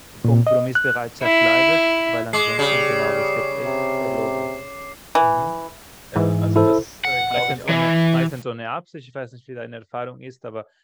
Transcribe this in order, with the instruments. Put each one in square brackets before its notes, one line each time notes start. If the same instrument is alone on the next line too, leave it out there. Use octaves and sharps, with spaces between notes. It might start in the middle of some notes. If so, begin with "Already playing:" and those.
[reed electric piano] A#2
D#5
F#6
[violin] E4
[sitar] G#3 [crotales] D6 C7
[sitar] C#3 [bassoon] G3
[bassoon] C3
[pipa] E3
[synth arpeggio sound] G#2 E3
[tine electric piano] E4 A4 C5
[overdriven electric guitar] F#5
E3